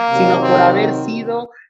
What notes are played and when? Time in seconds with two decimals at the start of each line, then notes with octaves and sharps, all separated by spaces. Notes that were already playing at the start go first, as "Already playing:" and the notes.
Already playing: A#3
0.11 C3 D#3 F#3
0.41 C4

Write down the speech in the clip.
sino por haber sido